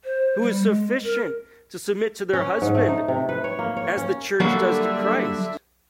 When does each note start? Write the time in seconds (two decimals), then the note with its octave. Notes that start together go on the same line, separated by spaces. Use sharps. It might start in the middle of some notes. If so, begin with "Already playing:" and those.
0.05 C5
0.42 G3
0.64 G#3
1.04 A#4
2.33 C#4
2.62 G#2
2.74 A3
2.88 D#4
3.08 C3
3.29 B4
3.44 C#5
3.59 A#3
3.76 C#5
3.97 C#4
4.40 D3 F#3 G3 A#3 D4 E5